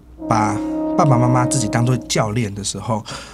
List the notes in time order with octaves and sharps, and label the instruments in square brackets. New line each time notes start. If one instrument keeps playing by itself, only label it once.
[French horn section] F3 C#4 D#4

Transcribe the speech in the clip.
把爸爸妈妈自己当做教练的时候，